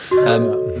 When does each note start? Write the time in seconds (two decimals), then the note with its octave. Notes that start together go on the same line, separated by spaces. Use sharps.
0.11 F#4
0.17 D#5
0.23 C#5
0.29 A4